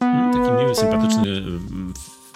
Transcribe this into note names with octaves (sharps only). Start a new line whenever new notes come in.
B3
A3